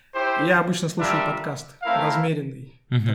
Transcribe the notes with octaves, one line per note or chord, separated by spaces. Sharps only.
E4 G4 C5
G3 D4 F4 A#4 E5
A3 C4 E4 A#4 F5